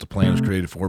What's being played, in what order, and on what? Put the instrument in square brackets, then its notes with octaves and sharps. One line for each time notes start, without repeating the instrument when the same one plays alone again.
[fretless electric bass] C3 A3